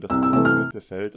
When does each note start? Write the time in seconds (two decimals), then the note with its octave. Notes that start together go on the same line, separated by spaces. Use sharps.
0.10 C2 E6
0.23 E6
0.33 C3 E3 A3 E6
0.45 F6